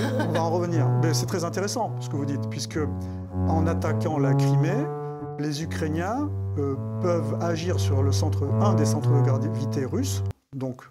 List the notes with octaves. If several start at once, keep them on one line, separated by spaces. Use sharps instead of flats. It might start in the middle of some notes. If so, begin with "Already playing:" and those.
Already playing: A2
B2
A2
B2
A2
F#2
F#2
A2
C#3
D3
F#2
G2
A2
G2
A2
B2
A2
G2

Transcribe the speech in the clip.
on va en revenir. C'est très intéressant ce que vous dites, puisque en attaquant la Crimée, les Ukrainiens euh, peuvent agir sur le centre, un des centres de gravité russes, donc